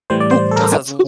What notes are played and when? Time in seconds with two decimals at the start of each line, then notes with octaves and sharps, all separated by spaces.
0.10 A2 E3 G3 C5
0.20 D5
0.31 C5
0.51 A4
0.56 A#4